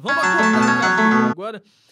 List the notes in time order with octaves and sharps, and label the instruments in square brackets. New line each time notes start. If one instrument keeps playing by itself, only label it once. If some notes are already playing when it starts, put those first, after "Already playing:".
[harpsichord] C#4
F#3 A5
A3 A5
B2
A5
C#4
F#3 F#5
A3
B2